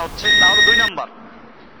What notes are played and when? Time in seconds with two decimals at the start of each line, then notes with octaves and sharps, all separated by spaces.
0.24 A#6